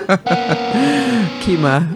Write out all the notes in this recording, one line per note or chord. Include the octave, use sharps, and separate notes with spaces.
A#3 B3 C#4 F#5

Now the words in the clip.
כי מה?